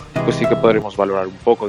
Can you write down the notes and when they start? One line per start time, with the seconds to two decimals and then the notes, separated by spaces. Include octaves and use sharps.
0.16 C3 E3 G#3 D#5
0.44 E5